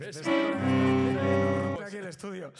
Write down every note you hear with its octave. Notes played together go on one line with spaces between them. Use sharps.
C#4 D4 E4
G2 C3 C4
G2 C#4